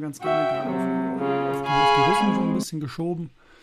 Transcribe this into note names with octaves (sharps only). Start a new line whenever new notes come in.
F#4 E5 G5
C3 F#3
C#3 F4
G#4 F5 G#5 B5 C#6
G#3 C4